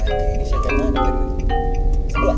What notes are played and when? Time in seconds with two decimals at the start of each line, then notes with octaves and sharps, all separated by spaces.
0.07 G#4 C5 D5 F#5
0.53 C#6 D6
0.69 B3 C#4 D4 G4 G#4
0.96 F#4 C5 G5 A5 D#6 E6
1.49 A#4 F#5 G5
2.14 A2 B3 D4 F6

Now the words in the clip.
aja ini siapa yang mana by the way sebelah